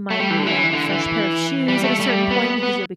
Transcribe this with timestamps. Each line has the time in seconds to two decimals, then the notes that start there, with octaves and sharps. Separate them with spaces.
0.10 A3
0.20 G3
0.31 E3
0.39 D3
0.47 E3
0.73 D3
0.90 E3
1.68 G3
1.84 A3
2.00 G3
2.31 B3
2.63 B3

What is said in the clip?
might need a, a fresh pair of shoes at a certain point because you'll be